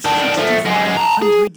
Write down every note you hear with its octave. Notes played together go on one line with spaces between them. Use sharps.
D#3 D4
F3 A3
F#2 G#3
A5 A#5
G#4